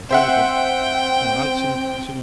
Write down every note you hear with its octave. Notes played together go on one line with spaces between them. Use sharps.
C4 C5 E5 F#5 G5